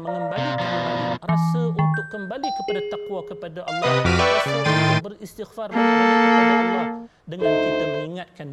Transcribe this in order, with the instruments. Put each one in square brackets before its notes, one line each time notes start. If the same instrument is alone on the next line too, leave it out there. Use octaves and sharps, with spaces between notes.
[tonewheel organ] D5 F5 A#5
[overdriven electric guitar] C3
B2 F3
[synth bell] E3
D#3
G6
G5
G#4
[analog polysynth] F5
C3 B3 B4 D#5 D#6
F2 F#4 D6 F6 B6 D#7
B4 D5 E5 G5 C#6
C#3 D5
A2 D#3 G5 C6 A6 D#7
[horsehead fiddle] A#3 A4
[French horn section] D2 D#4 [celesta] A4 E5 [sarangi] C5